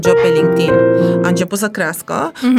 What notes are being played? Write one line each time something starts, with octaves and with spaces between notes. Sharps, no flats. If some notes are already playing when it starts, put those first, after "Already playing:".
C3 A#4
F3 C4 E4 G4
A#2 C5
F3 A#3 C#4 E4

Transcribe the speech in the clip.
job pe LinkedIn a început să crească Mhm.